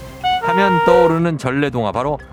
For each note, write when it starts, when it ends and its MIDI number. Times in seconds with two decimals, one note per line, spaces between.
0.24 0.37 78
0.43 1.12 70
0.86 1.06 71